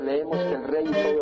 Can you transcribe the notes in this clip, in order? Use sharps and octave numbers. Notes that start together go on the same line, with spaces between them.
F3
A3
G3